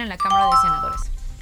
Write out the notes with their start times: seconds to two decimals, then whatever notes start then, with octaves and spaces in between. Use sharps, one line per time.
0.20 D6
0.31 G5
0.41 C6
0.52 E6